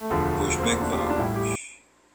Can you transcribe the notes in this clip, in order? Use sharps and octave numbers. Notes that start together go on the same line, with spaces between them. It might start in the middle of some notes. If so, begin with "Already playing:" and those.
Already playing: A3
E1 D2 D3 F3
C4
A#3
D4
G4
F4
D4
A1 A2 G3 E4
G4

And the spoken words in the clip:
pois pecamos.